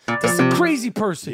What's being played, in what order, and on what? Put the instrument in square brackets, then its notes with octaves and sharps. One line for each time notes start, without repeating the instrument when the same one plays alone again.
[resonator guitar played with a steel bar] A#2
[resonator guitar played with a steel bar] A#2 [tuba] F3
[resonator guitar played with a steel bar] C3